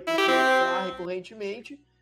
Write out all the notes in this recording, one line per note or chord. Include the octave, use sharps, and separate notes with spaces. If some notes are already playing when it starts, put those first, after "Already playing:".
E4
G4
C4